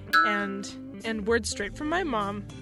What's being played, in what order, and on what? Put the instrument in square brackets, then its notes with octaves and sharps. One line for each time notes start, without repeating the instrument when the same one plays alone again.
[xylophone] E6 F#6 G#6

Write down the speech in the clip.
and and words straight from my mom.